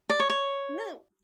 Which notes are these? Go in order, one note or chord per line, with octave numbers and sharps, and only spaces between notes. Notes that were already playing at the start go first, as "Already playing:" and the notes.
D5
C#5
C#5